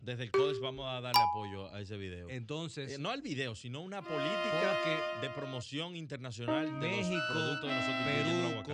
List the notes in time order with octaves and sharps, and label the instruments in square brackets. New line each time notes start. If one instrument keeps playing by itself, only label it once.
[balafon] G4
[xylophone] G#5 B5
[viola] F4 D#5
[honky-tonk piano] D#4
[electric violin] E6 F#6
C4 E5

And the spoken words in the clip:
Desde el CODES vamos a darle apoyo a ese video. Entonces, Eh, no al video, sino una política de promoción internacional de los productos de nosotros, incluyendo el Perú, aguacate.